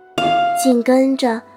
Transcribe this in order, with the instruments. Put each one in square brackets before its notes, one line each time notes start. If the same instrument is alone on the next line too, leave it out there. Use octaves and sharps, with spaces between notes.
[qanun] F5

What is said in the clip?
紧跟着